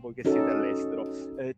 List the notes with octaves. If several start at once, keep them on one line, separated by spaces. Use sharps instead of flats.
C#4 D#4 F#4 A4